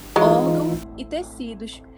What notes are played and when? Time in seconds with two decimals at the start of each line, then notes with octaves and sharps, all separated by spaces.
0.16 E3 F#3 G#3 D#4 F4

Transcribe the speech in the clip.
órgãos e tecidos